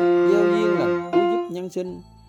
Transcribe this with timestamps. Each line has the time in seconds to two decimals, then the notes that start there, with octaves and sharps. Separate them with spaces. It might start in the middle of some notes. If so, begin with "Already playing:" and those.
Already playing: F3 F4
1.13 F4